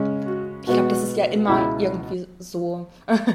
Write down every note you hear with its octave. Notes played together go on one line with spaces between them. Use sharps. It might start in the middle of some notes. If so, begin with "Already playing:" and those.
Already playing: C#3 G#3 C#4
F#4
B2 G#3 B3 F#4
C#2 B2 G#3 E4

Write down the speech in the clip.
ich glaube, das ist ja immer irgendwie so,